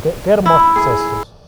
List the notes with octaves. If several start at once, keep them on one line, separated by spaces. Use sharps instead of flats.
E4
G#4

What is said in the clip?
Qué, hermosos estos.